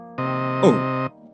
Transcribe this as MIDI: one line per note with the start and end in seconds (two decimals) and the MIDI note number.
0.18 1.07 48
0.18 1.07 75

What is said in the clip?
Oh,